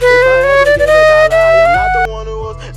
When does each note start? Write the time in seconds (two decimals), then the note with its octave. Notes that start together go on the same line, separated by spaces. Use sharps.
0.01 B4
0.22 C5
0.44 C#5
0.66 D5
0.79 D5
0.87 D#5
1.31 E5
1.66 F5
1.74 F#5